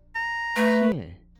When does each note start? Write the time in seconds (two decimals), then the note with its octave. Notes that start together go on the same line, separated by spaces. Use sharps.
0.15 A#5
0.56 A3 B4